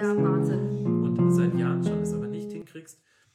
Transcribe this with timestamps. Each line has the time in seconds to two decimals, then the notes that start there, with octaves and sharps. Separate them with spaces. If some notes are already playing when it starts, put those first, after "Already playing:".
Already playing: G#3
0.18 C#3 E3
0.52 C2
0.85 A#2 F3
1.18 C2 F3
1.52 C3 F3
1.86 E2 G#3